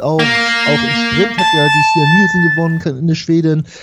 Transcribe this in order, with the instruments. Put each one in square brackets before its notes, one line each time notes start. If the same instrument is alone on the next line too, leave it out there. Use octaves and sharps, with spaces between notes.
[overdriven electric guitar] A#3
A5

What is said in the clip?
aus. Auch im Sprint hat ja die Stia Nielsen gewonnen in der Schweden.